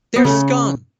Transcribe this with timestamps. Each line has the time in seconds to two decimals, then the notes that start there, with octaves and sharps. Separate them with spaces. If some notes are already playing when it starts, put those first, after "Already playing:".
0.16 B3
0.24 C#3 A3